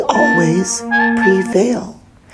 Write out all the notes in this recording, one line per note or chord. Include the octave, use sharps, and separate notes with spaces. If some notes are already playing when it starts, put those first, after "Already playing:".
A#3 A5
G#5
A5
A5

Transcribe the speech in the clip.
always prevail.